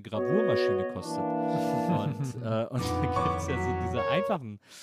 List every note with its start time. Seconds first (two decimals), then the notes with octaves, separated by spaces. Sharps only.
0.16 B3 F#4 C#5 D#5
1.03 E3 A#3 D4
2.79 F2 A#2 D3 B3 D#4 D6
3.16 F2 A2 D#3 C#5 C#6 D6
3.48 F#3 B6
3.96 A#4 C#5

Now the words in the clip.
Gravurmaschine kostet. und, äh, und da gibt es ja so diese einfachen